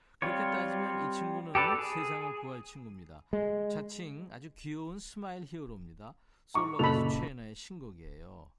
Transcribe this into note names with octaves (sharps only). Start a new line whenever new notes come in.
G3 C4 F4 C#5
G4 A4 B4 D5
G#4
G#3
A#5 C#6 D6
F#1 A#2 A4 B5 F7